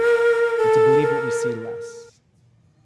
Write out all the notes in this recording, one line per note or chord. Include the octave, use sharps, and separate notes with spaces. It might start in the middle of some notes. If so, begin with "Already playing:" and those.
Already playing: A#4
A4
A#4